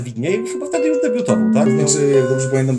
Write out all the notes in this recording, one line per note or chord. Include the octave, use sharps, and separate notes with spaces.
F#4
B4
A3
G4
C5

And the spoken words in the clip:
widnieje i chyba wtedy już debiutował, tak? To znaczy, jak dobrze pamiętam,